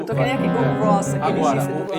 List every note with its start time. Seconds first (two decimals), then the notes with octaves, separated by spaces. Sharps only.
0.12 C#3 C#4
0.24 C4
0.36 F3 G#3 B3
0.48 C4
0.59 C#3 B3
0.83 F3 G#3 C#4
1.07 C#3 G3
1.22 F#3
1.30 F3 A#3 C#4
1.53 C#3 F#3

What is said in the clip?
Eu tô que vai- aquele- o Ross, aquele Agora, gif do o- Ross.